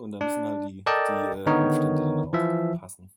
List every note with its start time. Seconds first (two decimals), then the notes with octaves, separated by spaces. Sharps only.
0.21 D4
0.86 A4 A#4 D5 D#5 G5 A5
1.46 D3 D#3 B3 D#4 A#4 C#5
2.33 E3 F3 E5